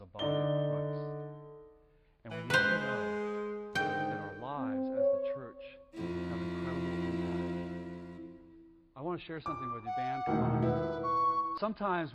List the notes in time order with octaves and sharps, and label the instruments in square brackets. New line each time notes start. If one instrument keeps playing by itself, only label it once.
[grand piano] D3 D#4 D5 G7
[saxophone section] E3
[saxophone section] G#3 [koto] B4 C5
[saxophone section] G#2 D3 D#3 [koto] G5
[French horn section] C4
C#5
[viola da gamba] F2 E4
[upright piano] D6
[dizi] F#5
[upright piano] E1 A2 D#3
[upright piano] E4 [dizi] B4
[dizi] C#6